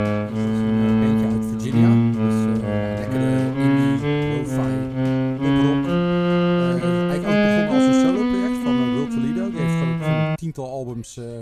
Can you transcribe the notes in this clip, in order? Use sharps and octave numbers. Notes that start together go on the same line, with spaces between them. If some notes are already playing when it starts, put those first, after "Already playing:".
Already playing: G#2
A2
A#2
A2
G#2
C3
C#3
D3
C3
C3
C#3
F3
F3
G#3
C4
B3
B3
A#3
E3
D#3